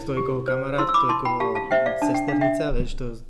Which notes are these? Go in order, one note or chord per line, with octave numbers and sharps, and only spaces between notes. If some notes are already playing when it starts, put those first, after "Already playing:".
Already playing: E4
G4
C5
E4 C6 E6
E6
B5 D6
E4 A5 C6
G5 B5
G4 F5 A5
F5 A5
C5 E5 G5
D5 F5
D4 A5
G5
D4 F5
E5 G5